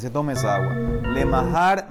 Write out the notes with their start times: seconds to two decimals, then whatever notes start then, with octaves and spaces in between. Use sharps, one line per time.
0.36 C3 E5 C#6 A6
0.70 A#3
0.87 G#1
1.04 B4 A#5 F6
1.19 A1 F3 A#4 B4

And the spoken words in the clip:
se tome esa agua. Le majar